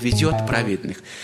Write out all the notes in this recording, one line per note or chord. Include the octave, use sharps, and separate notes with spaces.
G#2
A2
B2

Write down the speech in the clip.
ведет праведных.